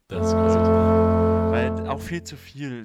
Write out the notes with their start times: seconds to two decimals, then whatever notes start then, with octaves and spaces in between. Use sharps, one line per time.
0.14 F2 A3